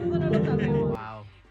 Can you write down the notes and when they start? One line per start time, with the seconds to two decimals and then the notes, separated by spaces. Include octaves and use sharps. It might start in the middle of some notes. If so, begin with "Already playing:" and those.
Already playing: F2 C3 F3 F4 G4
0.12 G1
0.31 G3 A4
0.49 D#2
0.68 D#3 A#4